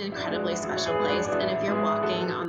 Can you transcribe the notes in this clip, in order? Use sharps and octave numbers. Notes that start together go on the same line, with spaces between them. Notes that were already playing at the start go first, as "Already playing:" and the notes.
Already playing: A1
E4
D4 F#4
G#2 G#3 B3
E4
F#4
A1 E4
C#5
G#4 B4
G#2 G#3 B3 G#4
D4 F#4
D4
A1 E4
G#2 G#3 B3 E4 G#4
A1 F#4 A4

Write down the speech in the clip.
incredibly special place. And if you're walking on